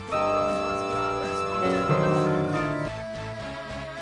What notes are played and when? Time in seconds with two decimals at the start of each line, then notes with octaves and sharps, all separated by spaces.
0.12 G2 G4 D#5 E6
1.62 F#2 C#3 F#3
1.88 D3 D#3 F#3 C5
2.53 D#4 F4 D5